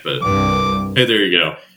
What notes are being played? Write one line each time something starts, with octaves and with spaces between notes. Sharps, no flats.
C2 G2 D6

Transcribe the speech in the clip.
But hey, there you go.